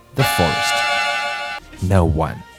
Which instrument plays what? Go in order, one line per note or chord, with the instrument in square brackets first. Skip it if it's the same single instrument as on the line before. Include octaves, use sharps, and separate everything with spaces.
[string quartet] D5 F5 F#5 G#5 E6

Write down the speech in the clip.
the forest. No one